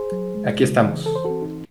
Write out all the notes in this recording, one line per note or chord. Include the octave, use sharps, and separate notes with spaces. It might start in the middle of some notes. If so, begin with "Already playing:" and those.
Already playing: G#4 C5
F#3
G#3
C#3
E3
E3 A4
C5
F#4 A4
C4
D#4